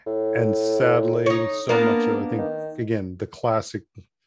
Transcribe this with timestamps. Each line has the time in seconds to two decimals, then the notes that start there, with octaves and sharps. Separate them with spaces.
0.07 A2
1.26 D#4 C#5
1.69 A#3 B3 D4 A#4
2.39 D#3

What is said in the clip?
and sadly so much of i think again the classic